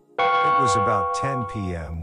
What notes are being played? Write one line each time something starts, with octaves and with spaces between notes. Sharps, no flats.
B4 F5 G5 C#6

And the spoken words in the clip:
It was about 10 p.m.